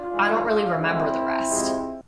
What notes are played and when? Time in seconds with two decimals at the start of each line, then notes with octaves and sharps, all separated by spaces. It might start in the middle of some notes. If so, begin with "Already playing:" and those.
Already playing: D4 F4
0.12 G#2 E3 G#3
0.46 D4 F4
0.79 D2 D3 G#3 C4 E4
1.48 F2 C3 F3 G#3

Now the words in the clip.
I don't really remember the rest.